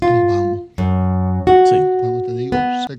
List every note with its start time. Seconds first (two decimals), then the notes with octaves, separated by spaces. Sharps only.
0.02 F4
0.78 F#2
1.47 F#4
2.52 B3